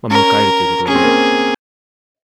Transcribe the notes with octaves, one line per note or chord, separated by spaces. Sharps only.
C#4 A#4
C#4 G#4
C4
A#3
C4